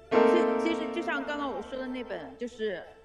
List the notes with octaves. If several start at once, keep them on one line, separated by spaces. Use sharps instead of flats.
A3 A#3 C4 D#4 A4 A#4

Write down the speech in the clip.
其其实就像刚刚我说的那本，就是